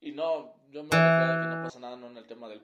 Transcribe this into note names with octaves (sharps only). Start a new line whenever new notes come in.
E3